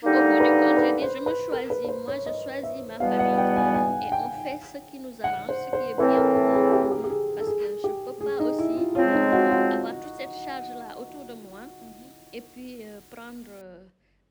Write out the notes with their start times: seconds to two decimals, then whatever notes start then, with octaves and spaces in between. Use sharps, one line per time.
0.03 D3 G3 A#3 D#4
0.40 B4
0.77 B4
1.02 C5
1.26 B4
1.52 A#4
1.70 B4
1.85 B4
1.89 C5
2.08 C#5
2.26 D#5
2.63 E5
3.00 E2 B2 G3 B3 F5
3.19 F#5
3.37 G5
3.56 G#5
3.75 G#5
4.12 G5
5.24 F#5
5.49 C5
5.73 C5
5.98 A2 E3 A3 C4 B4
6.17 A#4
6.35 A4
6.54 G#4
6.72 G4
6.82 G#4
6.92 G4
7.04 G4
7.10 G#4
7.39 A4
7.47 G#4
7.84 G4
8.21 G#4
8.40 D#4
8.59 E4
8.77 F4
8.95 C#3 F3 G#3 C4 F4
9.14 D#4
9.32 F#4
9.51 F#4